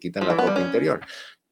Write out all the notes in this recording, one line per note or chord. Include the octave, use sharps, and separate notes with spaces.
F3
E3
B3
G3
C#4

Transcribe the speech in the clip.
quitan la ropa interior